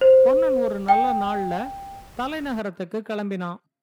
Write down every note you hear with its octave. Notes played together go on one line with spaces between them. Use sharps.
C5
G5